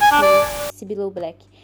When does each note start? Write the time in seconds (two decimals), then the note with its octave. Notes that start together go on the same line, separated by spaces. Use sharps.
0.01 G#5
0.12 D4
0.22 D5